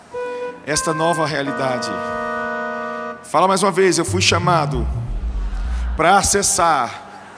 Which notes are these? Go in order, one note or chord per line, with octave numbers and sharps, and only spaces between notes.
B4
C5
A#3 B4 D#5
G2
G2
D3
B1
A#2
E1
A1
F#1
F1
A#1